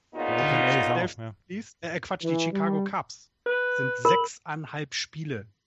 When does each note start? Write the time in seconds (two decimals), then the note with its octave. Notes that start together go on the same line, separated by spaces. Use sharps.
0.15 A#2 C#3 B3 D#4 F4
2.23 E3
2.52 G3
3.46 B4
4.05 A#4 B5 F#7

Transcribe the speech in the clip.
Die Oakland A's auch, ja. Äh, Quatsch, die Chicago Cubs sind sechseinhalb Spiele